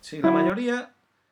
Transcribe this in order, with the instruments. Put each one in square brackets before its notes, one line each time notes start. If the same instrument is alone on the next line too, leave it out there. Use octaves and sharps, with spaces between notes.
[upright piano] F#3 E4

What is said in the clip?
Sí, la mayoría